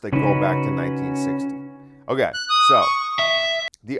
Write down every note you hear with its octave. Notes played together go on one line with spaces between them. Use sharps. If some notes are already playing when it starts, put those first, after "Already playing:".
C#3 C#4 D#4 F#4 B4
F#6
D#6
C#6
E5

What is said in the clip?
that go back to 1960. Okay, so the